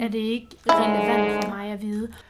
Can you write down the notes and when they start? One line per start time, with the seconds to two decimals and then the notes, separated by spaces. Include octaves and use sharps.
0.69 G#2 D3 G#3 E4